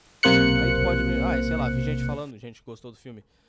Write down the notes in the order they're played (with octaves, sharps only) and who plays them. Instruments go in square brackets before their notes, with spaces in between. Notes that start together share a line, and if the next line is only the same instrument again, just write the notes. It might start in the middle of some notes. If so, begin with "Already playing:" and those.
[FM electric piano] B1 C3 A#3 C5 F#6 C#7